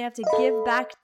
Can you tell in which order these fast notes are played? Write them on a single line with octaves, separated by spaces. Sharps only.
F5 D#5 B5 A4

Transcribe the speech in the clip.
have to give back